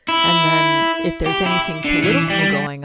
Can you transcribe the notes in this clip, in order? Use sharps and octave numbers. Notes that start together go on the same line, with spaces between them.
E4
G4
E4
D3
E3
G3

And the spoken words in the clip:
And then if there's anything political going